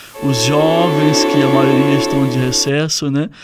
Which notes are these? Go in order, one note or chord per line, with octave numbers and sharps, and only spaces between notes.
C4 D4 E4 F#4 A4 C#5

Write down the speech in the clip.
os jovens, que a maioria estão de recesso, né?